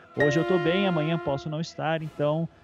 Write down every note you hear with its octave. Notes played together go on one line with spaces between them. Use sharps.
F4 D5 A#6